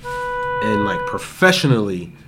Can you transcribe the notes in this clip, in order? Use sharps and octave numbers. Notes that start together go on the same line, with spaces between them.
B4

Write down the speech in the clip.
and like professionally